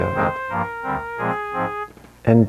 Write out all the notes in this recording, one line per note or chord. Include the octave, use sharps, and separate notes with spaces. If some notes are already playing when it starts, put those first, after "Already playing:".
Already playing: C5
F2 D#3 G#3 C4
G2 F3 A#3 A#4
D2 D3 G3 C4
A#2 F3 G#3 C4 G#4
G#2 F3 C4